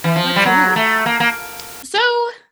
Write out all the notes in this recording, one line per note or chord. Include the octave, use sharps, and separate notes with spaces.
E3
F3
G3
F#3
A3
A#3
A#3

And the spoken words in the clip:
What's yours? so